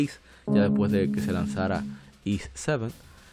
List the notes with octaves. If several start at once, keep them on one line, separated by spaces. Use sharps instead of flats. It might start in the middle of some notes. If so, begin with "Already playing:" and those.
C#3 G#3